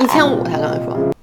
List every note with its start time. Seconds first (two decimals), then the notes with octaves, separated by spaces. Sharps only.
0.11 C2 A#2 G3
0.52 D#5
0.94 C#3 F3 G#3 E5